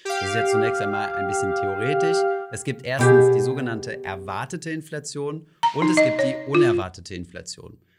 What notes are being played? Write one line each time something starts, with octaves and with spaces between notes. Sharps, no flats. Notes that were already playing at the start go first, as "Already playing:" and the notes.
G4 F5
B2 G4 G#4
A#5
D#4
D#5
C#5
F4